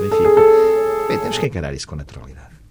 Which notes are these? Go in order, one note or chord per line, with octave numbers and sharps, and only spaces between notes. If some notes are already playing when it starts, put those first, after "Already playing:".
Already playing: G#4
A4
G#4
A4